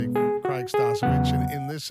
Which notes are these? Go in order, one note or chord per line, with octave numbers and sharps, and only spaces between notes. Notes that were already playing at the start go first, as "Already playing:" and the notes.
Already playing: B2 G#3 B3
G#4
F#4
G#4
E2 C#3 F#3 B3 F#5